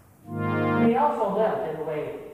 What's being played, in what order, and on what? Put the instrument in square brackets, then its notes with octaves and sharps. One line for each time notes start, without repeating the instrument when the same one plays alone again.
[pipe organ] G#2 D#3 A#3 F4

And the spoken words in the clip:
I mean, he also lived in a way.